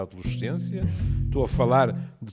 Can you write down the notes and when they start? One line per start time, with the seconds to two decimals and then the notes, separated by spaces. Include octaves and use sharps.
0.25 B2 F3
0.82 F#2 F#3
0.99 F#1 C2
1.51 C3 F3